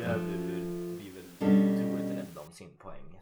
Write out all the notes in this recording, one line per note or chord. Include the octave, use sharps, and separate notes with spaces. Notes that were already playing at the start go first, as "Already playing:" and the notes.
F3 A3
B2 G3 C#4 D4 A4